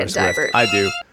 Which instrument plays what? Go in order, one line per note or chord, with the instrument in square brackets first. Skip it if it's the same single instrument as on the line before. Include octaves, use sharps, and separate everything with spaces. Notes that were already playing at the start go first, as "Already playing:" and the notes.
[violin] B6
[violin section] F5 F6 [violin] E6